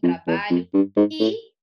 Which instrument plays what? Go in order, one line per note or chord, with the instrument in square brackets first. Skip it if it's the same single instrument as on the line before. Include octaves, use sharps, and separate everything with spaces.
[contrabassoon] F2
E2
F2
G2
G#2
A2